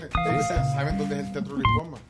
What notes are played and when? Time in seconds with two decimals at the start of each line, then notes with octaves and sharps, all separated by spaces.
0.15 E3 F5 D#6
0.56 A#2 C#3
0.90 G3
1.65 D#2 A2 C6